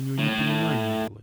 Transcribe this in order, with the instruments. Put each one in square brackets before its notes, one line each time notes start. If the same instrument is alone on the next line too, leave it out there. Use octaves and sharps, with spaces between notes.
[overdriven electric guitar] A2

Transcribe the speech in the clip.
него непонимание было.